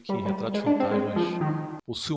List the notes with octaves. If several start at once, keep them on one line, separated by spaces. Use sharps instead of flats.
G3
G3
G#3
D4
C4
G#3
F3
D#3